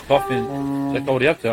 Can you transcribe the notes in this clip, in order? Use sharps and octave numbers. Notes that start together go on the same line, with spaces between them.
G4
C#3